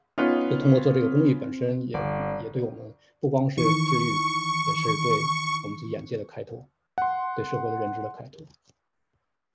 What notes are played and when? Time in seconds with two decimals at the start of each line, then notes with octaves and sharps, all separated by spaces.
0.18 B3 C#4 D#4 F4
0.78 C4
1.94 G1 D5
3.58 D#3 E3 C#6
6.98 F#5 C6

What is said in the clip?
所以通过做这个公益本身，也也对我们不光是治愈，也是对我们自己眼界的开拓，对社会的认知的开拓。